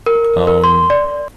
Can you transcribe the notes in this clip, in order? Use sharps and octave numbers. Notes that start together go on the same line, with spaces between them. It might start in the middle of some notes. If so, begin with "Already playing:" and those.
A#4
A#4
C6
D5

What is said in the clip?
Ähm,